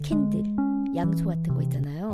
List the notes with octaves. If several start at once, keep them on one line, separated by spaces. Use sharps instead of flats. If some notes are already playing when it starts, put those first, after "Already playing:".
Already playing: D3
G#3
C#4
E3
C3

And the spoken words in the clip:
캔들, 양초 같은 거 있잖아요.